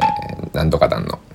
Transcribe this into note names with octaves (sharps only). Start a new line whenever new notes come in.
G#5 A5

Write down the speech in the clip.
なんとか団の、